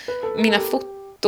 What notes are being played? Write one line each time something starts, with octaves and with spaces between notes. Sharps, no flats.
B4
A4
A#4
A4
G4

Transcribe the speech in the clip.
mina foton